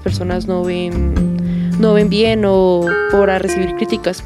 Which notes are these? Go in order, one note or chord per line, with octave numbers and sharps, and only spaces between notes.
G2
A3
C#2
F3
A#1
G#4 F6 G6
F4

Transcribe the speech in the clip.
personas no ven, no ven bien o por recibir críticas.